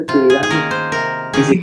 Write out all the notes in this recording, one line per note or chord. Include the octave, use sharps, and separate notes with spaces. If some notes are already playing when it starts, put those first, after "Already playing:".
C3 F4
G#4
G#4
D#3 A#3 C#4 A#4
C5
C3 A#4
D#3 A#3 C#4 G#4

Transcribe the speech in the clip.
actividades. Y si